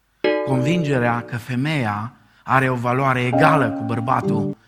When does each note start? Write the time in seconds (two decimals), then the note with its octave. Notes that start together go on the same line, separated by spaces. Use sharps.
0.24 D#4 F#4 A4 D5
3.33 C#4 D#5 F5 G5
4.23 D3 G3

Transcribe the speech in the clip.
Convingerea că femeia are o valoare egală cu bărbatul,